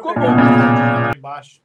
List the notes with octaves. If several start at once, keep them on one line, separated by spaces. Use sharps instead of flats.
A#2
B2
A#2 C#3